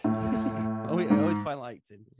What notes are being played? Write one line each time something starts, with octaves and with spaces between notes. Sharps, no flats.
A2
G#2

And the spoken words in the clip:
yeah. I, always, I always quite liked him.